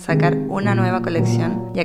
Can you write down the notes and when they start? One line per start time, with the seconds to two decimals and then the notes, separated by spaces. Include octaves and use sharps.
0.08 C3 D#3 G#3
0.62 A#2 F#3 A#3
1.16 A#2 F#3 A#3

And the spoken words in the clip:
sacar una nueva colección, ya